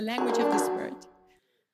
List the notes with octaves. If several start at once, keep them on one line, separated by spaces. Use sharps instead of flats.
F#3
A#3
D4
F#3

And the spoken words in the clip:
language of the spirit.